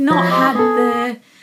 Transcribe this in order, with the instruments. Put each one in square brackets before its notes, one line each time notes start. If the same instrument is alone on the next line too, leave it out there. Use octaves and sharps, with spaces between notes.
[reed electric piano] F3 [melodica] F#3 E4 D#5
[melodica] G#3 C4 G4
[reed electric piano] B3 A4 [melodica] G#4